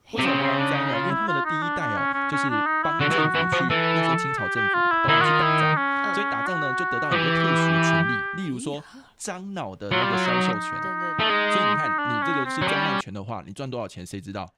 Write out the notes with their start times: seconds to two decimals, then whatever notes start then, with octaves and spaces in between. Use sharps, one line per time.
0.18 C3
0.25 C#3 C4
0.42 C4
0.59 D4
0.76 D#4
0.94 F4
1.11 E4
1.28 F4
1.45 D#4
1.63 D4
1.80 D4
1.97 C#4
2.14 C#4
2.32 C#4
2.50 D4
2.67 D#4
2.83 E4
3.01 D3 F#4
3.11 E3
3.18 D#3
3.35 E3
3.53 F3
3.70 E3 A4
4.38 G4
4.56 G4
4.74 F4
4.91 E4
5.08 D#3 E4
5.21 F#4
5.25 F4
5.43 E4
5.61 D#4
5.77 C#4
6.47 F#4
7.12 F3
7.15 E3 G4
9.92 F#3 F4
10.02 G3
10.13 F#3
10.27 D#4
11.20 A3
11.30 G#3
11.99 D4
12.22 C#4
12.45 C4
12.62 F#3
12.68 G3 C#4